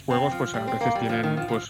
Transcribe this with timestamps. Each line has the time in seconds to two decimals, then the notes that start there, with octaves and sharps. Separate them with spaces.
0.10 C4
0.32 F3
0.54 G3
0.67 C4
0.81 A#3
0.95 G3
1.09 F3
1.23 D#3
1.37 F3
1.48 F3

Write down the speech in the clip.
juegos, pues a veces tienen, pues